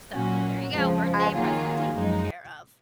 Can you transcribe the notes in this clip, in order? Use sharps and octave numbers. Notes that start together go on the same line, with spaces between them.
A#2 F#3 C#4 F#4
F2 C#3 F3 G#3
D#3 F#3 A#3 F4 G#4
F#2 F3 G#3 D#4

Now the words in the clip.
So there you go. Birthday I- present taken care of.